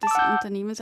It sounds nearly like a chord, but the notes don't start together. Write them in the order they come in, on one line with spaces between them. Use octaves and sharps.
A5 D6 E6 F#5 G6